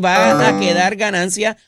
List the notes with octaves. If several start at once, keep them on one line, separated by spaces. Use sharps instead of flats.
F#3
A2
D3
B2
G2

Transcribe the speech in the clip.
va a quedar ganancia